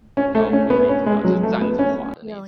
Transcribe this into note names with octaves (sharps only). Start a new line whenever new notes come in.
C#4
A3
C#4
B3
C#4
G#3
F#3
A3
B3
C#4